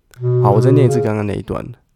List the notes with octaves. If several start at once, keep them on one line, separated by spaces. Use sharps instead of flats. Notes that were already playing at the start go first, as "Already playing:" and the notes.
B2
B2
C#3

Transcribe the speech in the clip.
好，我再念一次刚刚那一段。